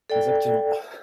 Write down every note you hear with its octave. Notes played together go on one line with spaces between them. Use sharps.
A4 D5 G5